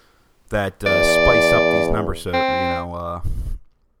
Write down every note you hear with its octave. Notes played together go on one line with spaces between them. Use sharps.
E2 D5
C4